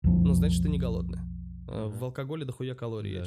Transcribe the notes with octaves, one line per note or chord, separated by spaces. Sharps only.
B1 F2 F3